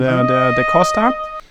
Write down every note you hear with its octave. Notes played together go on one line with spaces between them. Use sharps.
D#5